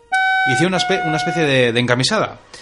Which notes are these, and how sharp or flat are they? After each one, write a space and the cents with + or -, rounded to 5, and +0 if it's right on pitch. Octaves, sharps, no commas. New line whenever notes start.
F#5 +45
F#5 -35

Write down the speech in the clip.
hicieron una, una especie de, encamisada.